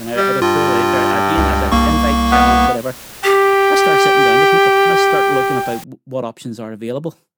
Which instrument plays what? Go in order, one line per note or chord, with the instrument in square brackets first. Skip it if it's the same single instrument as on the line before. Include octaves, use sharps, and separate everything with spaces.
[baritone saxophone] G3
[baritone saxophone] G2 [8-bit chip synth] F4
[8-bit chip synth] C#2
C2 A#3 C#6
[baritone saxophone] B3
[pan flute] G4 [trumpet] G5